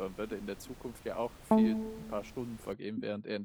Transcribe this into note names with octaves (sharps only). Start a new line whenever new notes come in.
A3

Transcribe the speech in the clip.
Dann würde in der Zukunft ja auch viel, ein paar Stunden vergehen, während er in